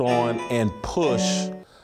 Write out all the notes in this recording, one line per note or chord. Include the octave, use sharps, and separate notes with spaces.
E2 F4 F#4 G#4 E5 D6
B4
D3 F#3